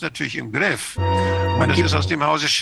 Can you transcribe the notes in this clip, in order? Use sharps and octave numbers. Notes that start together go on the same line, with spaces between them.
F#2 E3 A#5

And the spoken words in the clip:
natürlich im Griff. Und Man das ist aus dem Hause,